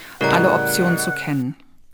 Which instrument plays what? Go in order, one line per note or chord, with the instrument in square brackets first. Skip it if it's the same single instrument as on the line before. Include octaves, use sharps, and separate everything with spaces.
[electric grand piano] A2 G3 D#5 [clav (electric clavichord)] C#3 [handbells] A#4 D5 A#5 [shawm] F#5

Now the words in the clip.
alle Optionen zu kennen.